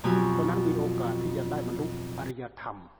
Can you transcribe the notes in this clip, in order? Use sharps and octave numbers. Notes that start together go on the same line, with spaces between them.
F2 B2 F#3 G4 G#5